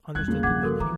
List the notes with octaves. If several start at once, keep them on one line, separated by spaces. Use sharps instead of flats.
E2 G3 F#6 G#6
A#2 C#3
G2 F3 F#5 D6 G#6
F#4 A4 A#4
E3 A#5 D6